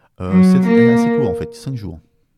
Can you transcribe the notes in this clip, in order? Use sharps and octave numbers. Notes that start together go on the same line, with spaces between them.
F#3
A#3